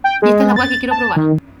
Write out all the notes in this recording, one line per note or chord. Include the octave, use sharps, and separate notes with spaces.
G5
G#3
A6
A5
D#3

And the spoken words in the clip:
Y esta es la hueá que quiero probar.